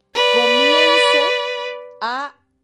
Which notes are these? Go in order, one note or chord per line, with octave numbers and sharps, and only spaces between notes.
B4 D5